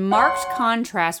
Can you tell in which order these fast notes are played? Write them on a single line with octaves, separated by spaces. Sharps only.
F#5 C#5 C6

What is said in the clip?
marked contrast